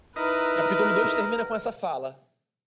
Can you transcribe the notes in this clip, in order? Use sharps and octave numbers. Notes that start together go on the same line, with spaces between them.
D#4 E4 A#4 B4 D#5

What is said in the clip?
Capítulo 2 termina com essa fala,